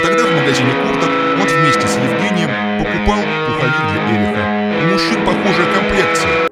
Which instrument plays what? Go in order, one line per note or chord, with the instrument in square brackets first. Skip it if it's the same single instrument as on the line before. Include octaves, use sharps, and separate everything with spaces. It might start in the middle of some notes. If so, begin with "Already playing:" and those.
Already playing: [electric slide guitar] E3
E2 C#4
C#3
E3
E3
G#2
G#2
G#2
G#2
D#3
D#3
G#2
G#2
E3
G#2
E3 F#3
G#3
E3
G#3
E3 F#3